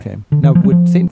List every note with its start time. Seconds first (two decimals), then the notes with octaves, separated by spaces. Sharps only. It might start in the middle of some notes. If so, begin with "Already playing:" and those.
0.32 D3
0.43 D#3
0.55 F3
0.64 G3
0.72 F3